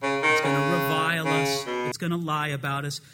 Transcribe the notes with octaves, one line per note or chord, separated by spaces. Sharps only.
C#3
D#3
C#3
C#3
B2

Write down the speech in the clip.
It's going to revile us. It's going to lie about us.